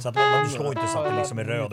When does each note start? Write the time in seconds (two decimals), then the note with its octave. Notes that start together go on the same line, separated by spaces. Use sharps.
0.17 G#4
0.76 E4
1.05 F#4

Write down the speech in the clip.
Så att man, du Ja, slår inte så har att jag det liksom är röd